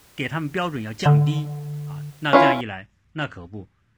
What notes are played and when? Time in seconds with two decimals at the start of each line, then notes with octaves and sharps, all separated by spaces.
1.06 D3
2.33 C#4 E4 F4